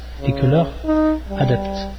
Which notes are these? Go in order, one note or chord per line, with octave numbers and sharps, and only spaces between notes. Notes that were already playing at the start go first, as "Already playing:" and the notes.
C#3
D#4
G3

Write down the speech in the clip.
et que leur adeptes.